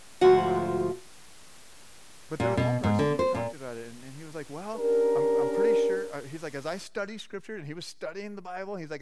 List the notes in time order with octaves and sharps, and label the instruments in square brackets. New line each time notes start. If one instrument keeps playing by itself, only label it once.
[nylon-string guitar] D2 G#2 F3 F4 F#4 F#5
A#2
B2
G#2
D3
C5
A#2
[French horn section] C#4 D4 G4 A#4